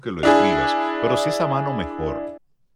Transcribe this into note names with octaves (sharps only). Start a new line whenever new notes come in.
D4 E4 G#4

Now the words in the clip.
que lo escribas, pero si es a mano mejor,